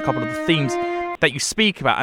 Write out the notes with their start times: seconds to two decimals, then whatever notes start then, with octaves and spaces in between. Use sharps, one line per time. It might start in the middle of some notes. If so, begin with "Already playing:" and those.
Already playing: D#4
0.63 F4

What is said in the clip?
couple of the themes that you speak about.